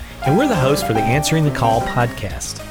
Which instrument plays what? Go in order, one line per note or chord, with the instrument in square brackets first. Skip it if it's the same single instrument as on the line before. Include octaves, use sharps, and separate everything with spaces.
[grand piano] F5
G3 G5
D4
C5
G3
D5
G3 F5
C3 G5
D4
D4
C3
C4 G5
G3
A#6
C3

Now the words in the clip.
and we're the hosts for the Answering the Call podcast.